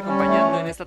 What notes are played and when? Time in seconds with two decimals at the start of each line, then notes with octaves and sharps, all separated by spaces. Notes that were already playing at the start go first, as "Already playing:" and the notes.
Already playing: G3
0.08 C#4
0.27 A3
0.46 E3